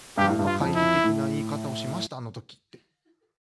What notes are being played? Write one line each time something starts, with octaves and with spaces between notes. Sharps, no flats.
G2 G4
A2
G2
F4
F2
E4
A2